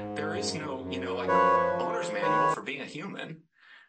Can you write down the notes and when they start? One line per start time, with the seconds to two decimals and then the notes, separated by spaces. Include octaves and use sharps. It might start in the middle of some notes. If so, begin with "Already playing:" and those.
Already playing: G#2
0.34 F#2
0.80 F#2
1.27 F3 B4 C#5
1.74 F3
2.21 D#3 B4 C#5